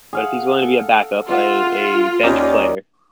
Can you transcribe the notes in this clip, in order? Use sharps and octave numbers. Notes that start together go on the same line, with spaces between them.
G#4 F5 F#5
A4
F4 E5 F#5
D#2 C#4 D#4 G4 D5